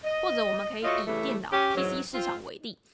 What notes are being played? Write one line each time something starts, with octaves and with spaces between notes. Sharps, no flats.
D#5
A3 F4 F#4 C#5 D#5
C#3 E3 G3 A3
C#4 G4
E2 G#2 F#3
C4 F4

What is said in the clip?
或者我们可以以电脑 PC 市场为例，